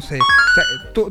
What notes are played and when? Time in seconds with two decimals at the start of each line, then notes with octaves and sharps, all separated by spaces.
0.21 C#6
0.29 G#6
0.38 F6
0.47 F#6